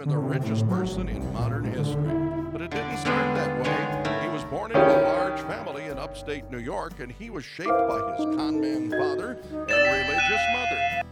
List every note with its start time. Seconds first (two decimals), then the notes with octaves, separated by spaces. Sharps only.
0.05 D3
0.21 C3
0.43 A2
0.69 F#3
0.85 G#1
1.11 C2
1.39 A#2
1.64 G#2
1.78 D3
2.06 E4
2.71 D3 D5
3.05 D3 G3 G#3 B3 D4 G#4
3.35 F4
3.64 D3 D#3 G#3 G#4 C#5
4.05 A3 E4 A#4
4.74 D#3 C#4 E4 G4
7.66 E4 A#4 C5 F5 D6
8.19 D#4
8.53 A4
8.92 F#4 D#5 G#6
9.51 D#4
9.69 D5 E6 A6 E7
9.85 G5 B6
10.18 F#6 D#7
10.33 F5